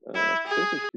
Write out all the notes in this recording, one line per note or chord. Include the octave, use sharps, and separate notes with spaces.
E4
G#4